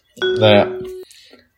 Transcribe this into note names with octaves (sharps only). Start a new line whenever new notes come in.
F#4